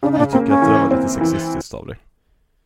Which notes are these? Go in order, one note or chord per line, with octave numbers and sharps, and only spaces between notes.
C#3 D4
D#4
D4
A#3 C4
C#4
E3
C4
E3